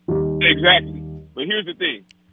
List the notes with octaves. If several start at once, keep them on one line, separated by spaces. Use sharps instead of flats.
D#2 D#3 G3 D#4 G4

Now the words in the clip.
Exactly. But here's the thing.